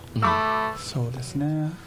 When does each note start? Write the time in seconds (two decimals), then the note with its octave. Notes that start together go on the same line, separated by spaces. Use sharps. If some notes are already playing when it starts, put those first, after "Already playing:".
0.22 A3 B5 D6 E6